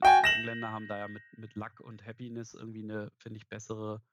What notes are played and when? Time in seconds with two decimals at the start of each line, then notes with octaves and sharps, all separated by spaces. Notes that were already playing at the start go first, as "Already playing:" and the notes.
0.02 F#4 G5 G#5
0.24 A#6 E7 F#7